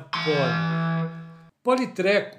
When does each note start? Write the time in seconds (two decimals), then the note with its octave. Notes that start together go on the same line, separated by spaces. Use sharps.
0.14 E3 C6